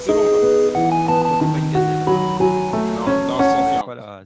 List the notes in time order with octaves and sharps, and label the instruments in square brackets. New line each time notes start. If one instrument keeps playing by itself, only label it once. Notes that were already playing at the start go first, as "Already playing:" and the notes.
Already playing: [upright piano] B4
[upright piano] D#4 [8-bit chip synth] G#4
[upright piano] B3
[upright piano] E3 [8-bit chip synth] F#5
[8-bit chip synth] G#5
[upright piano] B3 [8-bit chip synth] A5
[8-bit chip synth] A5
[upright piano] D#3
F#4
[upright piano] F#3 [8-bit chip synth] B5
[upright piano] F#3 [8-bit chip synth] G#5
[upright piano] A3
C#4
[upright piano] C#4 [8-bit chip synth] F#5